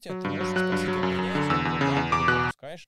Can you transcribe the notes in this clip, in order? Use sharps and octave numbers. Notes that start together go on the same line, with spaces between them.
F#3
G2
F#3
F#3 F#6
G2
F#3
F#2
F#2
D3
E2 E6
E2
C#3
E2
E2 D6
B2 F#6